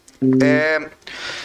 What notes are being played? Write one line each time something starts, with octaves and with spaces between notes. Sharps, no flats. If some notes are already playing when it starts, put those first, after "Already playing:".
C3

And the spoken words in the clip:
É,